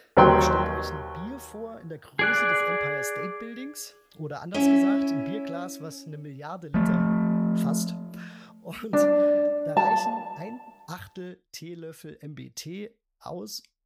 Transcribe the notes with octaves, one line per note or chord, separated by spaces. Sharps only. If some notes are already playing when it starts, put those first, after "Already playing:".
D#2 F#3 G5 C6
G#4 D5 F#6
C#4 E4 E5
F3 A3
D4
A5